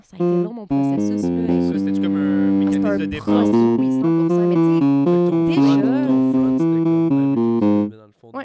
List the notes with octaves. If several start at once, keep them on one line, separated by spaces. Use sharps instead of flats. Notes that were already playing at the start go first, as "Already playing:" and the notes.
F3
C#3
G#2
F2
F2
G2
G#2
A#2
C3
E3
F3
E3
C#3
F3
E3
C#3
C3
C3
C3
E3
E3
C#3
A#2
G#2